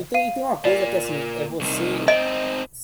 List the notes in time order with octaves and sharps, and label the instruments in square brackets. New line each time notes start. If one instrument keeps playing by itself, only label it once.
[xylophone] F5 D#7
[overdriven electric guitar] A#2 [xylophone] D5
[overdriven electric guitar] C2 D#3
[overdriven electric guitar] C4 D#4 [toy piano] D#5 [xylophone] D7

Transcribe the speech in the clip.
E, tem, e tem uma coisa que, assim, é você